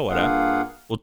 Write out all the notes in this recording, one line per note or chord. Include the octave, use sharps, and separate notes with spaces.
G2 A#3 F4 G#4 F5 F#5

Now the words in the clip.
året och